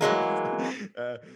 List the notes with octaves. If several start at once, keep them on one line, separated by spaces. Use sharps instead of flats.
E3 F#3 G#3 A#3